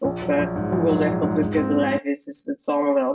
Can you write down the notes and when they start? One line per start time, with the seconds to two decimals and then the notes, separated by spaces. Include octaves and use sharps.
0.04 A#1
0.22 F#3
0.38 A#1
0.56 G#2
0.72 A#1
0.89 F#3
1.06 A#1
1.23 G#2
1.40 G#2
1.56 C4